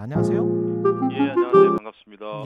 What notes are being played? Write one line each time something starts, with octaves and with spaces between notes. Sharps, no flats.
A#2 F3 G#3
G4
C4
C#4
F4
F3 G#3 C#4 F4 G4